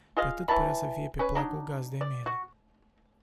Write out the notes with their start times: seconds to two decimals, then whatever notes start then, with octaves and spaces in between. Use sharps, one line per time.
0.17 F4 G#4 D#5 F5
0.48 E3 F#3 A5 B5
1.19 C#4 B4
1.35 F#3 D4 D#4
2.01 D5
2.26 F#4